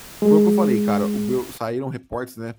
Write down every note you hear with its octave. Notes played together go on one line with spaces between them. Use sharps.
G#3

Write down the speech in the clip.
Foi o que eu falei, cara. O Bill, saíram reportes, né?